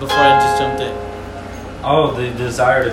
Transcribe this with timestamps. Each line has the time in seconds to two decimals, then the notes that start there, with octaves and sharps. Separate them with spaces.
0.09 G#4 C5 F5 G#5